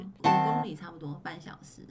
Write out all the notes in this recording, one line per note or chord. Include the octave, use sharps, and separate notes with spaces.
D#3 C4 F#5 A5